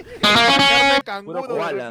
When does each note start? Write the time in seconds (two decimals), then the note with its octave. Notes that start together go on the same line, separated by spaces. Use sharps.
0.24 G#3
0.36 A#3
0.48 C#4
0.59 C#4